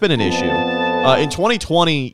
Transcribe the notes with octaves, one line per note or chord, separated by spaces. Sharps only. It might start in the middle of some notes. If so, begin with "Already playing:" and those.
F2 B3 A5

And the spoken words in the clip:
been an issue. Uh, in 2020,